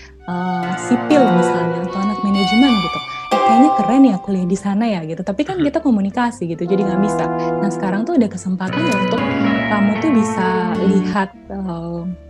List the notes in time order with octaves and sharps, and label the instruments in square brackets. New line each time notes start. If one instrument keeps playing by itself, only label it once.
[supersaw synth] F#5
[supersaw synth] A#2 [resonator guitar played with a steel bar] F3
[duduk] F3 [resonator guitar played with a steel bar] A#3 F#4 [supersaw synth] B4
[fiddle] F#4
F#5
D6
[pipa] G4 C5
[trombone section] E3 B3 F4
[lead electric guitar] B1 B4
[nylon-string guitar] A#2 [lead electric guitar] G#3 C#4
[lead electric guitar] A#4 E5
A3
[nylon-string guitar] F#3 D4